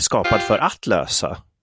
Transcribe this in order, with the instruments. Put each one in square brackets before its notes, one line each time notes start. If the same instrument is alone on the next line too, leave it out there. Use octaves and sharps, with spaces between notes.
[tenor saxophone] F4 [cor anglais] G4